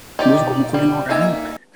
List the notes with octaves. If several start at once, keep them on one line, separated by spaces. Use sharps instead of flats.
D#4 G4 D5
G3
A#3 D#4 E5 G#5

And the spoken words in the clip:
Gue suka mukulin orang.